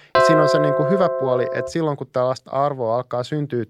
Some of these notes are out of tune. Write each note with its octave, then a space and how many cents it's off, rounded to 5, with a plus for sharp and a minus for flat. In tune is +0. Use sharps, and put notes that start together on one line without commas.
F#4 +0 C5 +0 E5 +0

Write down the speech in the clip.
Ja siinä on se niin kuin hyvä puoli, että silloin kun tällaista arvoa alkaa syntyä